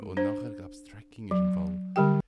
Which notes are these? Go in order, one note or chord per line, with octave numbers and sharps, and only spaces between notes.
D4 C5
F#3
D3 G3 G4 G5